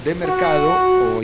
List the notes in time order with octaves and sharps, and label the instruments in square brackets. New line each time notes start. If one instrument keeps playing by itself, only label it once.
[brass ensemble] F#4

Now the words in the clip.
de mercado o